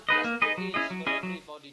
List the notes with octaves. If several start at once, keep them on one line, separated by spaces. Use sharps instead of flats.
D#4 G#4 B4 D#5
A#3
D#4 G#4 B4 D#5
F#3
C#4 E4 G#4 D#5
F#3
C#4 E4 G#4 D#5
F#3